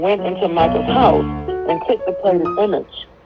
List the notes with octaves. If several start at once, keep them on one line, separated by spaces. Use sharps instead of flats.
F#3
B1
C2
D2
F#4
A5
C#5
F3
D#6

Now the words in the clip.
went into Micah's house and took the plated image,